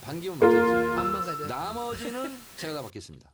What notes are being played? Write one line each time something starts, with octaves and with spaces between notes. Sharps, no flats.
A#3 F4
E6